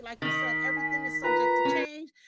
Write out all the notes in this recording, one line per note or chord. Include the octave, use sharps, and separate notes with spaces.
D#3 D#4 B6
G#5
F4 A#4 B4 A#5
C#4